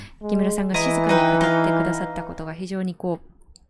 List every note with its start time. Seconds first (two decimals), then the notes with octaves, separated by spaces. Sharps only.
0.22 G#3
0.74 E3 E4 D#5 A#5
1.09 D#4 B4 G5
1.41 D#4 F5